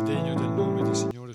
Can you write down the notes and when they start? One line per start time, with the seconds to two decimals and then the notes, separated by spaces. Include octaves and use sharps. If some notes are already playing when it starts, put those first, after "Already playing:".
Already playing: A2
0.14 E3
0.36 A2
0.58 G3
0.81 A2